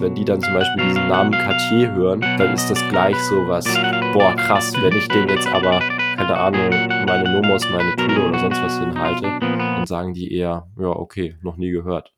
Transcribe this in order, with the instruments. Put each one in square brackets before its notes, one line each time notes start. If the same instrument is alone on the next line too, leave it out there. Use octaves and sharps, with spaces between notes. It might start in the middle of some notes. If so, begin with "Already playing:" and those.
Already playing: [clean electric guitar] B2 F#3
F5
F#5
B2 F#3 F5
F5
F#5
F5
F5
B2 F#3 F#5
F5
D#5
D5
A#4
B4
A#2 D5
F#3
F5
F#5
F5
B4
D5
F5
D5
B4
D5
B2 F#3 B4
B4
D5
B4
D5
B4
D5
B4
D5
B4
F4
F#4
A#2 F#3 G#4
F#5
F#5
F#5
F#5
F5
D5
B4
B2 F#3 A#4
A#4
G#4
F#4
F#4
D#4
F4
D4
A#2 F3 B3
B3